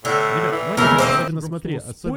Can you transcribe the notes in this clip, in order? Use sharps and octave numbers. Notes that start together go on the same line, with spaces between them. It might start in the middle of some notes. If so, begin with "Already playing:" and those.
A2 D3
E3
E2 C#3 E3 G#3 A#4
E3 A#3 C4 C5 D#5